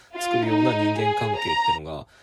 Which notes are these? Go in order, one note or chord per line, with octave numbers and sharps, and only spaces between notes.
F4
D#4
G#4
A#5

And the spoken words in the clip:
作るような人間関係っていうのが